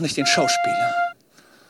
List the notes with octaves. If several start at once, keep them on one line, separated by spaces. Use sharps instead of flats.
F5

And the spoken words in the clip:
nicht den Schauspieler.